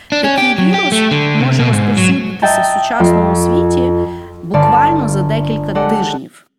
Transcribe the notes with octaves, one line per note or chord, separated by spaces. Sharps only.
D4
C#4
G4
F#3
G4
A3
D3
C3
B2
G#2
F#3
D#5 E5 G5 A5 A#5
F2
G1 D3 D5 F5 A5
G#3 G4 A4 D5 F#5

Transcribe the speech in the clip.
такий вірус може розповсюдитися в сучасному світі буквально за декілька тижнів.